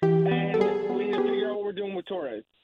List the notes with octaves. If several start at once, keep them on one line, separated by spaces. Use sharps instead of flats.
E3 G4
B3
A4
G3 G#4
B3
G#4
B3 G4